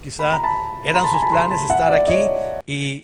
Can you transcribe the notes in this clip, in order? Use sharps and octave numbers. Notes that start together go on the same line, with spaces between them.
B5
A#5
A5 B5
B5
A#5 C6
A5 B5
G#5 A#5
A5 B5
A#5 C6
A5 B5
E5 F#5
D5 E5
C#5 D#5